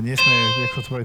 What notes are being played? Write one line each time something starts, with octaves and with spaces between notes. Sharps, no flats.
C5